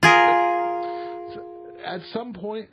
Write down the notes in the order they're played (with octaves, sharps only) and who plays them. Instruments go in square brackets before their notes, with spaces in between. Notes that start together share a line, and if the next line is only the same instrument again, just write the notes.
[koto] F4 G#4 A#4